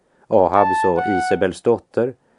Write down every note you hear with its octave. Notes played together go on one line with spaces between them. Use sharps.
A5
F#5